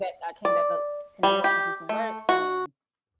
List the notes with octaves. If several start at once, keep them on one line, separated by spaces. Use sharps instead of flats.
D5
G3
G4
A3
F#4